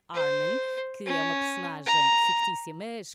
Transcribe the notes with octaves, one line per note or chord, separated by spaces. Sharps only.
C5
C#4
A#5